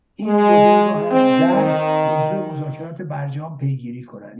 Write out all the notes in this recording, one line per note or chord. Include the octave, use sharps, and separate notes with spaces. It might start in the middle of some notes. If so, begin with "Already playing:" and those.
G#3
C4
D#3